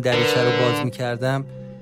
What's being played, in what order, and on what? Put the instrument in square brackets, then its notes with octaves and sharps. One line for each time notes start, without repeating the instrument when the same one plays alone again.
[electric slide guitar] D3 [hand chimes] A#4 B4